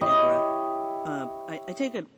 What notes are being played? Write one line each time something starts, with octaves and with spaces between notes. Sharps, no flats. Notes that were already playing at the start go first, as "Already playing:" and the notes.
E4 G4 C#5 D#5